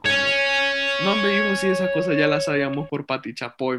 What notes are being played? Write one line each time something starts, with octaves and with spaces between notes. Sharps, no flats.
C#5 G#5